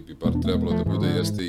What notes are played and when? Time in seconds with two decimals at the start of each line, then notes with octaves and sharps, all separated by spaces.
0.24 B2 G#3 B3
0.29 E2
0.35 B3 D4
0.44 A3 C4
0.55 G#3 B3
0.70 F3 A3
0.86 G#2 E3 G#3
1.01 D3 F3
1.16 E3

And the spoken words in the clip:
bi bar trebalo da bude jeste